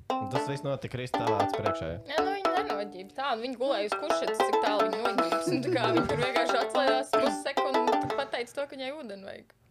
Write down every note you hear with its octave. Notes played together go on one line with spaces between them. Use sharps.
C4
A3 D4
D4 G4
E4 A4
D4 G4
A3
E3
D3
E3
D3
D3
G3
E3
A3
G4 C5
E4 A4
D4 G4
A3 D4
A3
G3
E3
E3
E3
G3
A3
G3
E3
G3
A3
C4
A3 D4
A3 D4
D4 G4
G4 C5
E4 A4
A4
D4 G4
A3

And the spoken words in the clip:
Un Tas viss notika Krista tavā acu priekšā. ja? Jā, nu viņi nenoģība. Tā, viņi gulēja uz kušetes, cik tālu viņi noģības. Un tā kā viņi tur vienkārši atslēdzās pussekundi un pateica to, ka viņai ūdeni vajag.